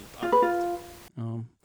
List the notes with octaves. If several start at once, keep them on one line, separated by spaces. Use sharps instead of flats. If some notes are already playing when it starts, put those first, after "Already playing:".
F4
B4
F4